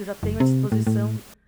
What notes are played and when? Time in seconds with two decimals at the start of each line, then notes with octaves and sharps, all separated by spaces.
0.23 F#1
0.40 C3
0.72 A2
0.87 A2